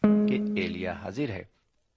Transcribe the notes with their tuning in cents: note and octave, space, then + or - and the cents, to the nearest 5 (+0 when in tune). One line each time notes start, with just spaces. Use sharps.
G#3 +15